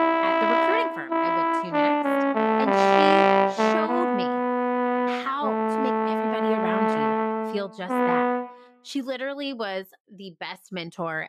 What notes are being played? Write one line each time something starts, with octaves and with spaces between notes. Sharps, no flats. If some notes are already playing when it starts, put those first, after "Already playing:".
Already playing: E4
E4
D4
C#4
A3
G3
A3
B3
A3
B3